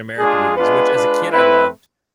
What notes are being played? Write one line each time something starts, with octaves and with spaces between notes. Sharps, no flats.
G#3 D4 F4 G#4
G#3 B3 D4 F4 B4
G#3 D4 F4
A3 C4 E4 B4